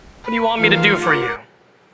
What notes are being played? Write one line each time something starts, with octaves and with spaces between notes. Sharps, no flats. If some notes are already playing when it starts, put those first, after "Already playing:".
B4
E3 A3 D#4 F4 A#4 F5
A#4 F#5 D6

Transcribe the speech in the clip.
What do you want me to do for you?